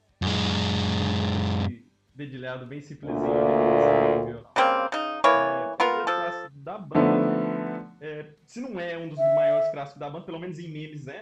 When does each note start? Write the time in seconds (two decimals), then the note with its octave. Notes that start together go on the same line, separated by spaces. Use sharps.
0.22 F#2 G#3
3.06 D2 A#2
4.56 C#3 G3 A#3 C4
4.92 C#3 D#4
5.24 E3 A#3 B4 C#5
5.80 B3 F4 A#4
6.07 F3 A4
6.94 D3 F3 A3 B3 D#4
9.18 E5